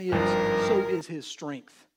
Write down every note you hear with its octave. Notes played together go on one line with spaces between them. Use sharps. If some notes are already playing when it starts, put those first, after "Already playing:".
G#1 G2 F3 A#4